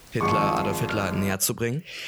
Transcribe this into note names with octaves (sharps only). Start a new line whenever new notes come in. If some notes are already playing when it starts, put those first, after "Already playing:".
G#1 G#2 F3 G#3 C#6
F6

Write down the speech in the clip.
Hitler, Adolf Hitler näher zu bringen?